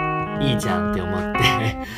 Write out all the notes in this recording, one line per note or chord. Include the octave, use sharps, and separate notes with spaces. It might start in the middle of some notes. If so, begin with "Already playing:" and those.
Already playing: D#3 F#4
G#3
G#3
G#3
C4 F#4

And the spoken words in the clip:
いいじゃんって思って